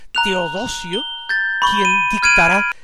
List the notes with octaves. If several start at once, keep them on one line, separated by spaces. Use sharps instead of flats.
A#5 F#6 F7
G7
G6 A6
B5 C#6 G7
D#7
F6 G#6 D7 D#7 F#7